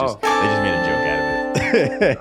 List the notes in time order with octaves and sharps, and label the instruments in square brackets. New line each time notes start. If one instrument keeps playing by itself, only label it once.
[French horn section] C4 D4 [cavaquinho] D#4 G#5 D6 [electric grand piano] A4 [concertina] A5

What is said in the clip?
they just they just made a joke out of it.